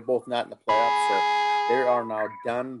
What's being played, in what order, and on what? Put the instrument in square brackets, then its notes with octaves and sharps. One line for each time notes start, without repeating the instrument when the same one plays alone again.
[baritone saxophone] G#4 [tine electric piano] B5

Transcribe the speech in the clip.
both not in the playoffs, so they are now done.